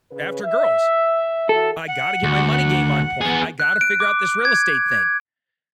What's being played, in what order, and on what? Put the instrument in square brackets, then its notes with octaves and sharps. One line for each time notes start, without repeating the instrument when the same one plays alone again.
[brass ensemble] C#3 B4
E5
[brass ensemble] E3 F#4 E5 [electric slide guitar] A4
[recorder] F#5
[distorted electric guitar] D2
B3 G#4
[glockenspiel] F#6
D7
D6
G#6
G#6